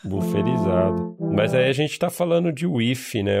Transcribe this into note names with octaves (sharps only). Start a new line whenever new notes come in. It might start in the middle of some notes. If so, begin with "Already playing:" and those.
F3 A3
E3 G3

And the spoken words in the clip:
Bufferizado. Mas aí a gente tá falando de whiff, né?